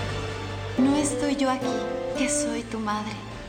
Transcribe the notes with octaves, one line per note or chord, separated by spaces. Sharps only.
D2 G#2 D3 C#4 G4
B3
F#2
F3 A3 B3 C4
D4